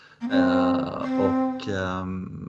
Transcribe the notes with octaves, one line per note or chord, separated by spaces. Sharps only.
A#3
C4
C4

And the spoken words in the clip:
Eh, och, eh,